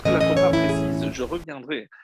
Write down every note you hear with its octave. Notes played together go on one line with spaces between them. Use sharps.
A2 E3 A3 C#4 D#5
D#5
C#5
E4
G#4